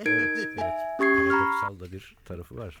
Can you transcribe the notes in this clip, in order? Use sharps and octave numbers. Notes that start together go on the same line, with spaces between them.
D#4 A#4 G#6 D7
E5 G#5
C#4 G4 C#6 G#6 C7
A#5 B5 C#6 F6